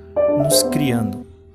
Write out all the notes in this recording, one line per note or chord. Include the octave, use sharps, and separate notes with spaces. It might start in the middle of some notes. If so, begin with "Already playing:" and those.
D5
D4
E5
C5
B3